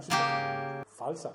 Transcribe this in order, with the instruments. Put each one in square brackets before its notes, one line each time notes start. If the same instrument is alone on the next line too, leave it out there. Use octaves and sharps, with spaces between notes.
[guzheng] C#3 A#3 G4